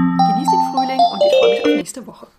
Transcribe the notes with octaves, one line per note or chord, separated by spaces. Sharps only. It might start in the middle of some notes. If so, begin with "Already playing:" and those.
Already playing: F3 C4
G5
A5
G5
F5
D5
C5
A#4
D4 A#4